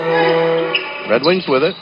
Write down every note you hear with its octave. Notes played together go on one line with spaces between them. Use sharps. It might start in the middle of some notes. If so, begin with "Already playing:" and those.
Already playing: E3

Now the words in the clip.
Red Wings with it.